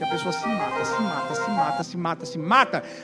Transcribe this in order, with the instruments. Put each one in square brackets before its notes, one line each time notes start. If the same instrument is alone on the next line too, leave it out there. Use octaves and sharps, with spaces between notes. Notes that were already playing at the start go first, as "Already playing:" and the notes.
Already playing: [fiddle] G5
[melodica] A#4
A#4
[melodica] G4 [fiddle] D#5
[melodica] G#4
C5
A#4
A#4
[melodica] C5 [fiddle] F5
[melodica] C5
A#4
[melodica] C5 [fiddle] F5
[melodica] C#4